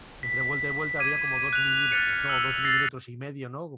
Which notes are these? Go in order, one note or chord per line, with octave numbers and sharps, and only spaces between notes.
B6
D6 G#6 D#7
F#6 F7
F6 F#6 A6 C#7
E6
A6 A#6 C7